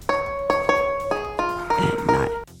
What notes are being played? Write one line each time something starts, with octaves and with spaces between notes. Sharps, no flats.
C#5
C#5
C#5
G#4
F4
A#4
A#4